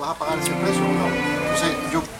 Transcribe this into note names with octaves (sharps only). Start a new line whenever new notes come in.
F2 D3 F3 B3 F4
G4
B4
D#5